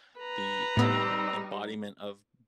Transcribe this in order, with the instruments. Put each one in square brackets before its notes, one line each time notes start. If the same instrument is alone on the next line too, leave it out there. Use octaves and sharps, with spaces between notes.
[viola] B4 A#5
[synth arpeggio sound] A2 B3 [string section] G3 D#4 [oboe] C4